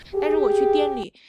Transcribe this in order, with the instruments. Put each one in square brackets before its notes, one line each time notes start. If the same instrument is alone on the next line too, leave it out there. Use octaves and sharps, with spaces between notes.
[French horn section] G4 G#4